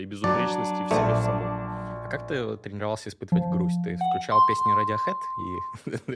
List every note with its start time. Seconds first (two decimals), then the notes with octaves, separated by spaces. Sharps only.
0.24 F#3 D4 D5
0.91 A#1 A3
3.32 F3
4.01 F#5
4.32 C6